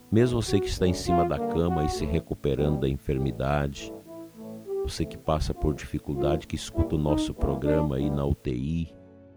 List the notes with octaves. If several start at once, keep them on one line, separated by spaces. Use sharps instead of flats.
G#2 E3 A3 E4
F#4
F#2 D3 G3
F4
G2 D3 G3 A#3
F#4
A2 E3 A3
E2 B2 G3
E2 B2 G#3 G4
G2 E3 A3
E4
A2 E3 A3
G4
C3 E3 A3
F#4
E2 C3 D#3 F4
G2 E3 A3 F4
A#2 G3 A#3 E4
D#4
G2 E3 G3 A#3
D4
G2 D3 G3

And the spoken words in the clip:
Mesmo você que está em cima da cama e se recuperando da enfermidade, você que passa por dificuldade, que escuta o nosso programa aí na UTI,